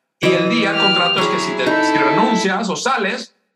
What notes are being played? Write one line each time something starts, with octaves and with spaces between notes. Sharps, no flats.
E3 D#5
G4 F6
F#3 E4 G#4
D#4 E4 A4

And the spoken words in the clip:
Y el día, el contrato es que si, te, si renuncias o sales,